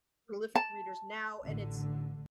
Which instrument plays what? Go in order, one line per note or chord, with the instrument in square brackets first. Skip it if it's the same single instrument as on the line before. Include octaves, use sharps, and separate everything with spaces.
[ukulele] A5
[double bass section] A1 D3